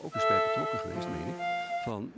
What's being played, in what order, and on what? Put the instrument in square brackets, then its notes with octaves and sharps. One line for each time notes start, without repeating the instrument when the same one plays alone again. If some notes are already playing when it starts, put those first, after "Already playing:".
[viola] A4 E5
F3
F5